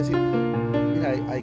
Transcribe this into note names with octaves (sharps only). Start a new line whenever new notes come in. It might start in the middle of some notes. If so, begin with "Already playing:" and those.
Already playing: C3 D4
F4
A#3
A#2
D4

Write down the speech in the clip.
decir, mira, hay, hay